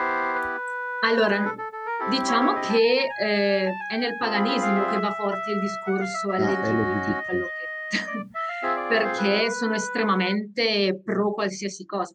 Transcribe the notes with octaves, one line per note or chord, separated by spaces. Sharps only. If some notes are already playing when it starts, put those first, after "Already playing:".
Already playing: B3 E4 G4 C5
B4
G#4
A4
A4
A4
A#4
C4 E4 G4 A4
C#5
C#5
D#5
A5
A#5
A#5
G#5
A5
G#5
G5
G#5
C4 F4 G#4 A5
B5
B5
F5
E5
E5
F#5
F5
E5
E5
C#4 F#4 D#5
D5
E5
F5
C4 F4 G#4 E5
D5
C#5
C5
B4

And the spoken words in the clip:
Allora, Diciamo che eh, è nel paganesimo che va forte il discorso LGBT, ah, LGBT. Che... perché sono estremamente pro qualsiasi cosa.